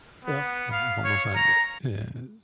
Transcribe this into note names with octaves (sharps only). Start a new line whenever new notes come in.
B3
F5
C#5
A#5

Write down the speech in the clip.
Ja. Ha någon så här eh,